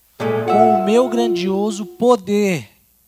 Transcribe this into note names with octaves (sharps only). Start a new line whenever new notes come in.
A#2 G#3 A3 A4
F4 E5 F#5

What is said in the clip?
Com o meu grandioso poder